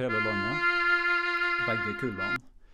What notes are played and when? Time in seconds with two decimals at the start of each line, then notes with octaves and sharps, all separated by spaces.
0.10 F4
2.19 F4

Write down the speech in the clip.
hele landet. Begge kullene.